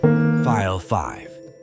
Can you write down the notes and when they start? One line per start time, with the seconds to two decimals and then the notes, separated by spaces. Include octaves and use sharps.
0.03 D#3 A#3